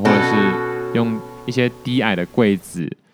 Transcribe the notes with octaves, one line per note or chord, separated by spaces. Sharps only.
B2 C#4 F#4 A4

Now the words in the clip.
或者是用一些低矮的柜子